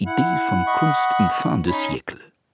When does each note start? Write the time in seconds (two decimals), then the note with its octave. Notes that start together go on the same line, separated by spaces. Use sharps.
0.06 E4 F#5
0.67 D#5 B5 C#6
1.68 C#4 D#4 B5